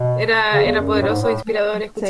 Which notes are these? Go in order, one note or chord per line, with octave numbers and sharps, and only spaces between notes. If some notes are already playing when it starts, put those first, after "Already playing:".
Already playing: B2
C#3
E2
F#2
F#2
A2
G#2
A2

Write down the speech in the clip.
Era, era poderoso, inspirador escuchar.